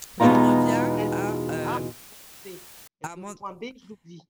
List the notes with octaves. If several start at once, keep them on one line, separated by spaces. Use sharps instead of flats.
E2 B2 G#3 D#4 F4 A#5